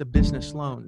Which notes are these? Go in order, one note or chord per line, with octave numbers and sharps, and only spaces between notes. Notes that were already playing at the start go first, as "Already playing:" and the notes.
D3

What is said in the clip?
a business loan.